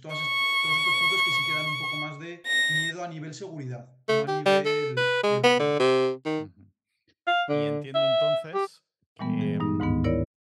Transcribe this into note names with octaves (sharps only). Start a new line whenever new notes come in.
C#6
A#6
A3
G4
G3
A4
B4
G#3
B3
D3
C3
D#3
F5
D3
E5
G4
A#2 E3 G3 G#3 B3
E3 G#4
G2 G#3 D#4
D2 G#2 D#3 B3
E4 A#4 C#5 D5